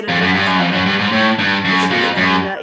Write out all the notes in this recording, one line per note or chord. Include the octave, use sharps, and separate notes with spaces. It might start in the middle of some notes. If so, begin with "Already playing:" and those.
F2
F#2
G2
F#2
F2
F#2
G2
G#2
A2
G2
F#2
F2
F#2